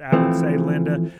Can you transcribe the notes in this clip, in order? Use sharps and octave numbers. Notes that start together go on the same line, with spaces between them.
E3 F3 A3 C4